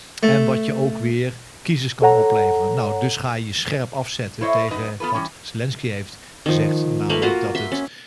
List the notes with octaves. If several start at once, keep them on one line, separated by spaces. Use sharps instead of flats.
A3
A4 C#5 F#5 A#5
E4 A4 C5 C#5 D#5 E5
F#2 D#4 B4 D#5
B3 F4 A4 B4
E3 G3 C#4
D#3 F3
A3 A#3 B4
A#3 F4 F#4
E5 C6
C#4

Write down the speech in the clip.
En wat je ook weer kiezers kan opleveren. Nou, dus ga je scherp afzetten tegen wat Zelensky heeft gezegd. Namelijk dat het